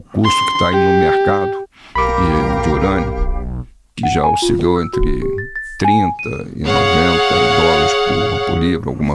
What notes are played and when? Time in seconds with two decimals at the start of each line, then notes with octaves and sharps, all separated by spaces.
0.24 C6
0.72 G4
1.95 B1 G4 A#4 F5 B5 D6
4.03 F#5
4.23 G#5
4.42 F4
4.62 F4
4.76 E6
4.93 F#4
5.22 G4
5.38 A6
5.56 A6
5.84 G#5
6.19 D#7
6.66 G#4 C#5 F5 F#5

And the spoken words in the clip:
custo que está aí no mercado de, de urânio, que já oscilou entre 30 e 90 dólares por, por libra, alguma